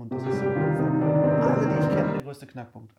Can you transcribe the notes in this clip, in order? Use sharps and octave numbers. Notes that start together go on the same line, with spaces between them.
C3 G4
G4
G3
G4
D#3 F4
C3 D#4
D#3 D4
C3 C4
A#3
C3 C4
D4
D#3
C4
G3 A#3